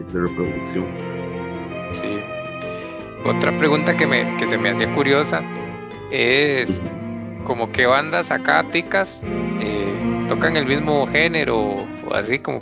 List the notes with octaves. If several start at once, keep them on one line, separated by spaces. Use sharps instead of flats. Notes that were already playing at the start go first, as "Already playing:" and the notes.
F2 C3 F3 C5
A#4
A#4
D#5
A#2 F3 C5
G#4
G#2 F3 F4
C4
A#3
A#3
C4
A#2 F3 G#3
A#3
G#3
C4
D#4